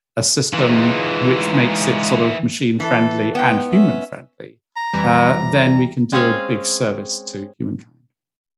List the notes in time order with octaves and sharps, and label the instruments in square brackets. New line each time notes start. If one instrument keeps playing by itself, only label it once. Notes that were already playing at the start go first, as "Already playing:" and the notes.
[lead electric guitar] E3 D#4 [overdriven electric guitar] G#3 F4
[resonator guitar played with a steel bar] E3 [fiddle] A4
[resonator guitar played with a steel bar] G#2 B3 [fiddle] G5
[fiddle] C#4 E5
[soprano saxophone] A#5
[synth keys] F2 E3 G3
[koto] G#3 C4 C#4 G#4 C#5 F5